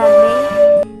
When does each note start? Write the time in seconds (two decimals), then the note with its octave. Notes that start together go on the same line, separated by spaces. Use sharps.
0.03 D5